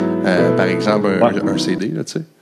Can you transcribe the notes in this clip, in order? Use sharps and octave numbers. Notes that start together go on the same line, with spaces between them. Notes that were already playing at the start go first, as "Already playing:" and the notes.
Already playing: G#2 F#3 B3 E4
B2 A3 E4 B4
G#2 D#3 G#3
D#3 F#3 B3 E4